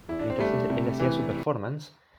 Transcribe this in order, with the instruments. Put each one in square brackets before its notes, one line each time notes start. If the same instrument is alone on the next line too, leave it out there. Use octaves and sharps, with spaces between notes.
[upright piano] E2 [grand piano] E4
[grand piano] D4
C4
[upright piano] G3 [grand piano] A3 D4
[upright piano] C3
E3